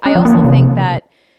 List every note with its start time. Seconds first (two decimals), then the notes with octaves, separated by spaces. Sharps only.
0.06 C#4
0.15 F3
0.25 A#3
0.35 E3
0.45 C3